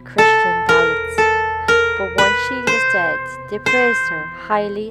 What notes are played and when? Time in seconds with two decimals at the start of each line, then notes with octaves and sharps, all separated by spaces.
0.18 A4
0.69 A#4
1.18 A4
1.68 A#4
2.18 B4
2.67 C5
3.66 C5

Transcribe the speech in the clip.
Christian Dalits. But once she was dead, they praised her highly